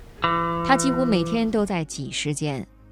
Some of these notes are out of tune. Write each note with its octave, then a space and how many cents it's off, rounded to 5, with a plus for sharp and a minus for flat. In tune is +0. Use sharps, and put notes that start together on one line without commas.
E3 +35